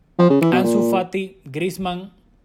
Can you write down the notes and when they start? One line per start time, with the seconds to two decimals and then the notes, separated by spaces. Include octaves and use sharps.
0.19 F3
0.30 C#3
0.41 E3
0.53 B2
0.64 A#2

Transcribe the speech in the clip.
Ansu Fati, Griezmann